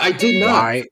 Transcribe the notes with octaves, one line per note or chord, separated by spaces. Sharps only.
C#5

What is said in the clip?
I did not. Why?